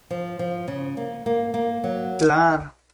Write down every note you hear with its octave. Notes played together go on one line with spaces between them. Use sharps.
F3
F3
C#3
A#3
A#3
A#3
F#3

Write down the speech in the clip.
Claro,